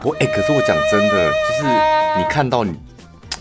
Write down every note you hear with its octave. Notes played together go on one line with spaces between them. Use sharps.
D#5
D#4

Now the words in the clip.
不，哎、欸，可是我讲真的，就是你看到你，